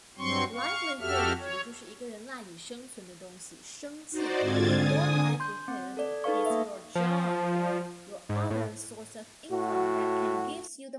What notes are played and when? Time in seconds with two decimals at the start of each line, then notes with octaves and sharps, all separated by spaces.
0.18 G2 F#3 C4 C6 C#6
0.55 F5 C#6
1.00 F2 F#4 G4 A4 E5 F6
1.40 C#5
4.10 D#4 F#4 C5 D5
4.40 G#2 D3 C4 F4 G#6 A6
4.74 D3 G#5 D#6
5.40 C6 G6
5.68 C4
5.97 A4 D5
6.24 D#4 A4 B4 F5 C#6
6.46 A#3 E5
6.95 F3
8.29 G#2
8.50 A2
9.51 A2 F#4